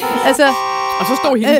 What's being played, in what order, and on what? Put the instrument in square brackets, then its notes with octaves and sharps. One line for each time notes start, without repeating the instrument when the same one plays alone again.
[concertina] B3 C4 A4 A#4
G4 C5 A#5 C#6 D6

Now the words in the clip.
Altså, Og så stod hende Øh.